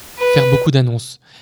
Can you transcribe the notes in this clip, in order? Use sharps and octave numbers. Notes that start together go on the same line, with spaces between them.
B4